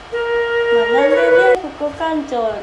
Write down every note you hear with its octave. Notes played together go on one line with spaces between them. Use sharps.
A#4
C#5
C#5
B4
B4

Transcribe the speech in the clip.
まあ、なんでね副館長